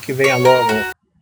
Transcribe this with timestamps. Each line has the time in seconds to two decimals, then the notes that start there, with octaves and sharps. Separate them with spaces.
0.24 C#5
0.45 A#4
0.69 F#4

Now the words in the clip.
que venha logo